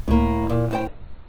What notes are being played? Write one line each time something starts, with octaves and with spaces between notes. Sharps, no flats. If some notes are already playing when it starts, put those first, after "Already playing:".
C#2 A2 A#3
A#2
A2 C5 G5